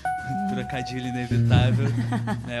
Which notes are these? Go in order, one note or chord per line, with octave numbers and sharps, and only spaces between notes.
F#5
A#2